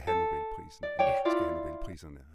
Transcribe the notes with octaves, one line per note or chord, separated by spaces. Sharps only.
A4
D5
C#5 D5 G5
E4 F4 D5